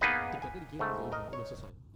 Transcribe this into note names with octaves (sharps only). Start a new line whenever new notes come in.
A#3 B3 D#4 G#4 B4 D#5
G#5
G#2 A3
A#4 D#5
C#5